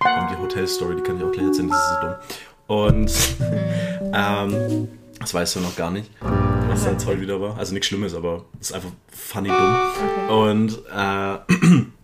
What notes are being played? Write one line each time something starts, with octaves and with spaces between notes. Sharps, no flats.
A#3 F#5 C6
F#4
D4
C#5 A5 E6 F6
C#2 E4 D5
A2 E3 B3 D5
G3
A2 B3 F#4 C#5
D#4
A#1 G2
F#4 D6
G4 A4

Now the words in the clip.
Vor allem die Hotelstory, die kann ich auch gleich erzählen, das ist so dumm. Und ähm, das weißt du noch gar nicht, was Aber jetzt heute wieder war. Also nichts Schlimmes, aber es ist einfach funny dumm. Okay. Und äh,